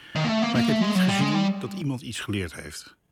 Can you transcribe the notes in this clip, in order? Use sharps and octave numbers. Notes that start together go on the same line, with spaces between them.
D#3
A#3
A3
A#3
A#3
A3
G#3
F#3
G3
G#3
G3